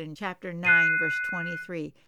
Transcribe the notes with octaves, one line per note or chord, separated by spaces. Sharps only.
F#6 C7 D#7